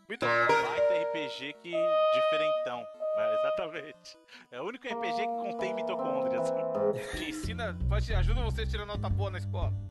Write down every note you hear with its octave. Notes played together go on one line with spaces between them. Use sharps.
A#2
A#4
D5
D#5
D#5
A#3
E3
C4
E3
G#2
D#4
F2
B1
E1
C2
G#2
G2
G2